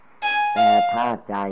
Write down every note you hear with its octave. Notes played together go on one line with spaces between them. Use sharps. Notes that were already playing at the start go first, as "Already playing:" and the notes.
G#5
F5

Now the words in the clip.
แต่ถ้าใจ